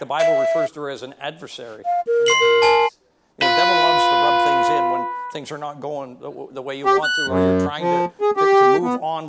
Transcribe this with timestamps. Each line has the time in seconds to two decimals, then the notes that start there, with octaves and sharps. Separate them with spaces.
0.19 E5
1.85 F5
2.07 A#4
2.26 C6 C7 F#7
2.40 A#4
2.62 G#5 A5
3.42 F4 B4
6.86 G4
7.04 F#6
7.27 F#2
7.80 F3
8.21 G#4
8.37 G4
8.83 B3